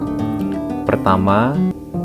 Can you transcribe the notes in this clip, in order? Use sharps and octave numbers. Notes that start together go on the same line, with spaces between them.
A3
A2
G3
E4
B3
C3
A3
B3
F#3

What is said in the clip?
Pertama,